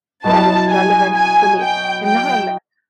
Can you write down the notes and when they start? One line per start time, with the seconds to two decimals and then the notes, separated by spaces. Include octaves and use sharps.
0.24 B2 F#3 B3 E4 A5
0.69 G#5
1.15 G#5
1.60 G5
2.05 G5